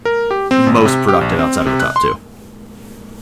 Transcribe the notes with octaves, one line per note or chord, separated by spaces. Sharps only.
A#4
G4
C4
G#1
C3
G4
A#1
C4
C3
F#6
C6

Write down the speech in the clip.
most productive outside of the top two?